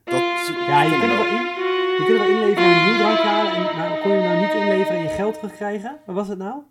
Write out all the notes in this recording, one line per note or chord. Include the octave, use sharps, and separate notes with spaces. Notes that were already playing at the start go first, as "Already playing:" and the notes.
F4
F4
F#4
F4
E4
D#4